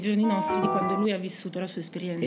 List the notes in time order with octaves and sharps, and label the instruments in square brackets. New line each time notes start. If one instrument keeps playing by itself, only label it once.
[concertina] D#4
[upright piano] F#4 E6 D7
[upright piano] E3 [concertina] G4
[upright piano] E4 B6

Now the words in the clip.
giorni nostri di quando lui ha vissuto la sua esperienza.